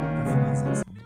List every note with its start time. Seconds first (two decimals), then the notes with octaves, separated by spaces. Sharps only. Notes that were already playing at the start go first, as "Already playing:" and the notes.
Already playing: D#3 A#3 C#4
0.25 C#3 G#3 B3
0.66 F3 G#3 C#4